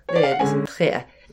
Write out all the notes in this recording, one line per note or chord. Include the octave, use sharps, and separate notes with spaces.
C#5
D5
F5
F#5
D3 G#3 C#4 G#5